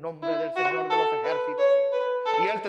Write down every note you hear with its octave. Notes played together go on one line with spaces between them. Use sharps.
E4
F#4
A4
B4
C#5
B4
A4